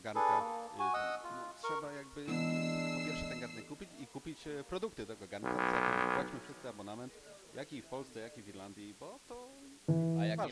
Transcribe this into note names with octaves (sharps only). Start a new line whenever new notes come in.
D4 G#4 A4 B4
A#3
F#4 G#5
D#5 F#5 D#6 E6
F4
A#4 C#6
E3 G#3 B3 D4 E6 C7
B1
E3